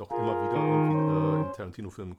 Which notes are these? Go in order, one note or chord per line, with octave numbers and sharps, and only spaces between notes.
F4 G#4 A#4
D#3
C#4 C5